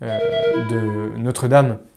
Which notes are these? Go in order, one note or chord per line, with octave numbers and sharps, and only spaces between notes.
E5
A#4
E5
A#4
E4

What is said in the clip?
de Notre-Dame,